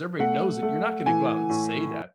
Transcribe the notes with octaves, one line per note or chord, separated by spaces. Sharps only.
A3 F#5
A3
E3 G#5
A2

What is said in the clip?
everybody knows it. You're not going to go out and say that,